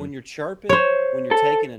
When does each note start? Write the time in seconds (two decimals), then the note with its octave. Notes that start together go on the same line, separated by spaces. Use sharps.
0.69 C5 C#5
1.31 A4